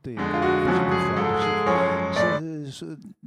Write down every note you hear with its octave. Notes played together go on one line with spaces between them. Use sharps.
F2 D3 G#3
F4
F#4
F#2 C#3 F3 G#3 F#4
G#4
G#2 G#3 A4
G#4
F#2 F3 G#3 C#5
A2 G#3 D5